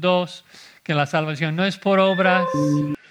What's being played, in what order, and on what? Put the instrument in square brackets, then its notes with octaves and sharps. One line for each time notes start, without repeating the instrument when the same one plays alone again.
[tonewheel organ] A6
C5
D3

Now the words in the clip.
2, que la salvación no es por obras,